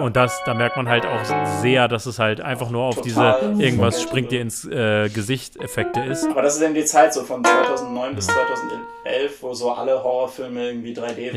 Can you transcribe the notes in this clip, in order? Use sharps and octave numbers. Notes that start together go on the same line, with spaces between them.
C#5 F#5 C#6
C#4 F#4 A#4 C5 E5 A#5
D#3 D4 A4 F#5 G#5
D4
G#3
D#3
G2
E4
B4
F4 F#4
B4 G#5
E4 B4
D#4
A#3 B3 D4 F4
B3
A#4